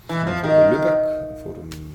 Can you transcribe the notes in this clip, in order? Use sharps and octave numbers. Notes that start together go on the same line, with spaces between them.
E3
F3
D#3